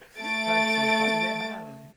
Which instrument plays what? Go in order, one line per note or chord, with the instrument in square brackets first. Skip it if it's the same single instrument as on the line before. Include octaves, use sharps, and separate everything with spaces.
[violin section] A3 A6 D7